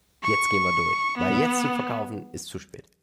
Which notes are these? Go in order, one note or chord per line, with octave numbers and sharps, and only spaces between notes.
C#6
B3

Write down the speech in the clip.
jetzt gehen wir durch. Weil jetzt zu verkaufen ist zu spät.